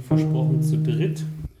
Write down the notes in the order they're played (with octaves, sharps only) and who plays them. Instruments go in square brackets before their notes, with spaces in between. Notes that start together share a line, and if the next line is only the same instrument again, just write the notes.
[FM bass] D#3